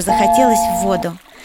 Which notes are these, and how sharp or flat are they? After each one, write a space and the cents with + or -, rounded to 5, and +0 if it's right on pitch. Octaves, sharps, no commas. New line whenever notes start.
A#3 -25 A5 -40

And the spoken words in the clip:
захотелось в воду.